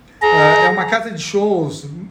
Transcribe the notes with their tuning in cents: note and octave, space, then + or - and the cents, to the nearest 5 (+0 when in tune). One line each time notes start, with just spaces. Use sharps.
G#4 +30 A#5 +0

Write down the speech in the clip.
Ah, é uma casa de shows,